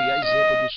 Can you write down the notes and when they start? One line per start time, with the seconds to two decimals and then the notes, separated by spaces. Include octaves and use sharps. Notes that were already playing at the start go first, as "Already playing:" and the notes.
Already playing: F5
0.25 D#5